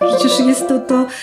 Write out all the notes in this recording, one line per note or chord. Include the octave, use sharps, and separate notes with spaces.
F4 D5
C5
D5
B4
E5
F4 G5
B4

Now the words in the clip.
Przecież jest to, to